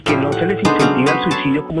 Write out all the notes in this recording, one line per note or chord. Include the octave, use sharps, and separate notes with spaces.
A2 F3 G3
F#5
G#3 B3 D4 D#4 C5
C#3 F#3 D4 C5 F5 A#5
B3 F#4 B4 C5 F#5
A4 C#5 A5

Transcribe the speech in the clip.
que no se les incentive al suicidio como